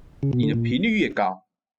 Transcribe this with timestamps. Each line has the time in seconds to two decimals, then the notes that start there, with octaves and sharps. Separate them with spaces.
0.23 C#3
0.33 B2
0.43 D3
0.54 A#2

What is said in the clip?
你的频率越高，